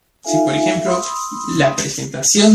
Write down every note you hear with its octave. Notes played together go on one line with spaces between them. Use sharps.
D#4 F4 A4 E5 F5 G#5
E5
B5 C6 D#6 E6